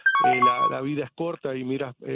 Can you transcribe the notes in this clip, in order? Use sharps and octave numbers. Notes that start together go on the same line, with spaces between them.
G6
C#6
F#5
C7
C#6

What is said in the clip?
la, la, vida es corta y mira